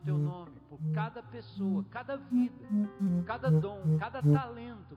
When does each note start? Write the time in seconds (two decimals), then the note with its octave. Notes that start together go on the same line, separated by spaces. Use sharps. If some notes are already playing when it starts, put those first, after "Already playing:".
0.03 D3
0.79 D#3
1.56 G3
2.31 B3
2.70 G#3
2.99 G3
3.07 F3
3.45 D#3
3.83 D#3
4.22 D3